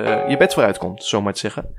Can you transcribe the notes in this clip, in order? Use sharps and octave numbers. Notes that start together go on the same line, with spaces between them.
G#4 C#5 F#5 G5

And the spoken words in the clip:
je bed voor uitkomt, zo maar te zeggen.